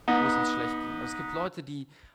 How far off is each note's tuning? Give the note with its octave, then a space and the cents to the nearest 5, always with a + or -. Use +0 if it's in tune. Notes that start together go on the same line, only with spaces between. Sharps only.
B3 -25 D#4 +0